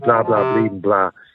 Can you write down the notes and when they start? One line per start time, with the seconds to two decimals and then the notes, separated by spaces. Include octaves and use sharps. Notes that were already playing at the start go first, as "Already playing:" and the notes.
0.02 C#3
0.13 B2
0.24 F3
0.35 C3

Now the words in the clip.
Blah blah bleeding blah.